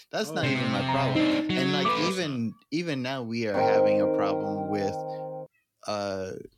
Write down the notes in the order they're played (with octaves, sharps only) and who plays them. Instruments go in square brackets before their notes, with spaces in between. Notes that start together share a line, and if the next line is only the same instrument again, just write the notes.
[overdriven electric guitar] C3
[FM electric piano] A#5
[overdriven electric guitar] C4 D4 [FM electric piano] D#4
[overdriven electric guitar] F#3
[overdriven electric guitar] A3 B4 [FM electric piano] D6
[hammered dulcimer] D#3 C4 A#4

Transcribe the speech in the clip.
That's Oh, not no, even my no, no, problem. no. and like even even now we are having a problem with uh